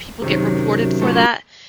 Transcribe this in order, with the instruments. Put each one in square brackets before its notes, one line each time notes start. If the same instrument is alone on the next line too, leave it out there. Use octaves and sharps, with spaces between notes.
[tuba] F#2 [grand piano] C3 D#3 F#3
[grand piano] A#2 A3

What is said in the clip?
people get reported for that